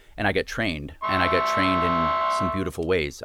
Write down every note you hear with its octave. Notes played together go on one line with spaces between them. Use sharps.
E5 C6 C#6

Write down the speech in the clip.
and I got trained, and I got trained in some beautiful ways.